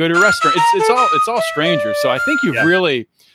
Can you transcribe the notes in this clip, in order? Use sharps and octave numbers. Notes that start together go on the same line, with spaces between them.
F6
E6
A#5
A4
D#6
E5
D5
F6
G6